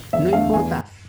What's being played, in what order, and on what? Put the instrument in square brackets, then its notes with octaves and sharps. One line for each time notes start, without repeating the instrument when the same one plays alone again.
[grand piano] E2 E5
D3 A3 F5
E2 G#5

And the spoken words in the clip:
No importa